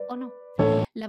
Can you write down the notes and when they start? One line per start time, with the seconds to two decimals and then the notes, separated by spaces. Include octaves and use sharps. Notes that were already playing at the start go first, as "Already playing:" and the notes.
Already playing: B4 D5
0.59 A2 E3 A3 D4 A4 C#5